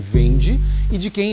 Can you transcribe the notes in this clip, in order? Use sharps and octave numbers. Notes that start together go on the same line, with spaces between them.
G1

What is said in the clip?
vende e de quem